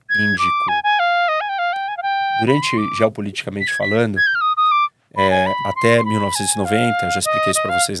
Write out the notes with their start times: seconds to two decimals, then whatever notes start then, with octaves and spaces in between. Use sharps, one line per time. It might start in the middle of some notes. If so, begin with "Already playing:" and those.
0.09 G#6
0.39 D6
0.68 G#5
0.84 G#5
0.99 F5
1.28 D#5
1.41 G#5
1.49 G5
1.59 F5
1.73 G5
1.88 G#5
1.97 F5
2.03 G5
2.47 B5
2.62 C6
2.78 D6
3.60 B6
3.68 G#6
3.81 B6
4.17 G#6
4.27 G6
4.35 F6
4.41 D#6
4.57 D#6
4.71 D6
5.17 B5
5.31 G#5
5.46 B5
5.76 C6
5.97 C6
6.05 B5
6.35 G#5
6.65 F5
7.25 D#5
7.55 D#5
7.69 F5